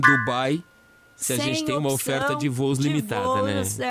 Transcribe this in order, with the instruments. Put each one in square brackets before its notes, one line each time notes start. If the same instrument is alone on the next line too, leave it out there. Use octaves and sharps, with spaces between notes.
[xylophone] C6 D6 F#6 G#6 A6 B6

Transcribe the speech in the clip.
Dubai se a gente tem uma oferta de voos de limitada, voos, né?